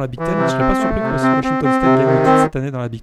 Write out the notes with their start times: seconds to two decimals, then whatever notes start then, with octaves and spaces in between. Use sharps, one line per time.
0.19 E3
0.38 C3
0.60 C4
0.80 A3
1.02 C3
1.23 C4
1.44 C4
1.64 C4
1.85 C3
2.06 D#3
2.26 C4